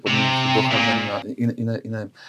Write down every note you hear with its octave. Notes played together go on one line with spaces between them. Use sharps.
C3
A#2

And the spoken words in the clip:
podmienky, dochádzaniu a iné, iné, iné,